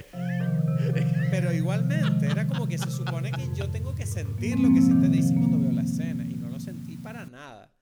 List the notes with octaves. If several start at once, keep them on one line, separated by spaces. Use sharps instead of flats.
C3 F3
A#2 D#3
C3
F3
A#2 D#3
C3 F3
C3
D#3
C3 F3
D#3 G#3
C3 F3
A#2 D#3
C3
A#2
C3
A#2
C3
A#2
F2
G#2
F2
G#2
G#2
A#2
A#2
F3 A#3
G#3 C4
F3 A#3
C3 F3
A#2 D#3
C3 F3
A#3